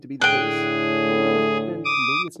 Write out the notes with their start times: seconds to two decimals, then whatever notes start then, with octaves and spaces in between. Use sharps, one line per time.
0.21 A2 D3 G#4 G5 F#6
1.85 D6 D#6